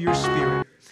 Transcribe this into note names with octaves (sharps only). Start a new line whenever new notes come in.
C#2 F4 G#4
F#4
C#3 F#4